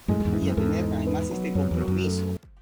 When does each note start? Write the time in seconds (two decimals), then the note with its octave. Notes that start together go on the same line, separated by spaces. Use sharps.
0.08 F#2 A2 G#3
0.20 F#2
0.25 E2 G#2
0.33 E3
0.42 F#2
0.57 E2 G#2 A4
0.82 D#4
1.07 B3
1.31 F#3
1.55 F#2 C#5
1.71 E2
1.80 F#4
1.88 F#2
2.04 A3